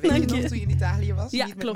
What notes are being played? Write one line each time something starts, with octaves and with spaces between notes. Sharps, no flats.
E2 B2 B3
F2 C3